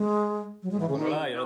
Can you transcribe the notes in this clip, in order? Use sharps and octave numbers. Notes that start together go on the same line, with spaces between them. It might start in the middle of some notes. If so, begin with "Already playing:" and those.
Already playing: G#3
F#3
G#3
E3
C#3
D#3